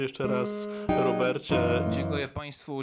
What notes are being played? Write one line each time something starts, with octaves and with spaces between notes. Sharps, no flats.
G#3
F#3 G3 D#4 G#4 G5
F#2 E3 D#4 F4